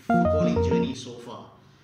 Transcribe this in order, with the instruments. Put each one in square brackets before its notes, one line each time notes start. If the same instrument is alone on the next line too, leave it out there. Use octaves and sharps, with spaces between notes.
[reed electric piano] F3 A#3 F5
F2 D#5
F3 A#3
F2 A#4
F3 A#3 A#4